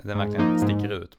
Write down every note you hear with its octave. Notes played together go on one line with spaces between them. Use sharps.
G#2
F3 A#3 D#4
G#2